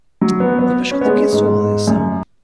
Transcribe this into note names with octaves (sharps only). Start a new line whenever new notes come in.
F#3
B3
B3
C#4
B3
G#3
G#2
F#2